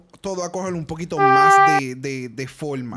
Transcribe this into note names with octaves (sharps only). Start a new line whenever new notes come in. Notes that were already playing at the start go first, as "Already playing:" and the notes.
G4